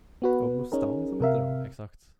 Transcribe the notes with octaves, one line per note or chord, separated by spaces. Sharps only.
B3 F#4 B4
C#4 D#4 G#4 A#4
C3 A#4 E5 F5